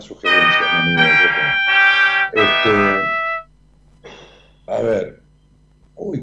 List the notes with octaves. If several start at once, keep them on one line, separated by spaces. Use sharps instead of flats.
B3 D#4 G4 D#5
G5
G3 A#3 C#4 G5
G5
G3 C#4 G4
B3 D#4 G4 E5
E5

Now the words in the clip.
sugerencia a mi amigo Coco. Este. A ver. Uy,